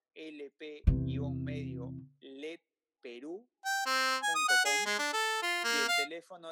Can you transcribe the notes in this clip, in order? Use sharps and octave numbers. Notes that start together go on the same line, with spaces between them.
E2 C3
G5
C4
G#5
D#6
F#5
G#4
G#3
D4
A4
F4
A#3
F5